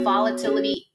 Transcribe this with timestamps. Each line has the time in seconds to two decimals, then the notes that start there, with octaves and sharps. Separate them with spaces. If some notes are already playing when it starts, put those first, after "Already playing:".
Already playing: B3 F#4 C#5
0.43 C#4 F#4 A4 C#5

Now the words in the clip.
volatility